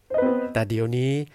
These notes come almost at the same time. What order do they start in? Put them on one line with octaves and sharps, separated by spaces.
C5 D#5 B4 C4 B3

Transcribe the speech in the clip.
แต่เดี๋ยวนี้